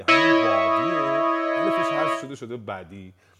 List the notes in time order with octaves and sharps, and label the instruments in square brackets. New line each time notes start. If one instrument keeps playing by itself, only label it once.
[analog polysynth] E4 C#5 D#5